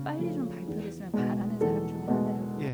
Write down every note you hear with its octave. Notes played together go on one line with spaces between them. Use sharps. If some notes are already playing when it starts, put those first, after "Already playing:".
Already playing: C#3
F3 A3
E2
B2 G#3
E2 A4
B2 G#3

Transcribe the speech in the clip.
빨리 좀 발표됐으면 바라는 사람 중에 하나예요. 예.